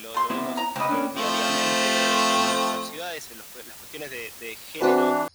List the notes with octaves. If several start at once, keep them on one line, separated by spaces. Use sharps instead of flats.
A3 C6
B3 C4 E4
A#5
C#2 C4 B4 D#5
A#3 C#4 D4
F3 A3 C4
E3 C4 D4 F#4 B4